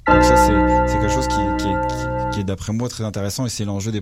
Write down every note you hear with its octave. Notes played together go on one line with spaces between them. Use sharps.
B1 D#4 C5 A5 F6 B6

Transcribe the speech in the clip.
Donc ça, c'est quelque chose qui est d'après moi très intéressant, et c'est l'enjeu des